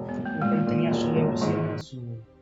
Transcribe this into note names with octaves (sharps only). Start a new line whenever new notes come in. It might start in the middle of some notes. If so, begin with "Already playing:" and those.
Already playing: E1
B3
E1
A3
A#2 G#3
A#2
E1
E1
G#2 D#3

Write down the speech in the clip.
como que él tenía su devoción a su,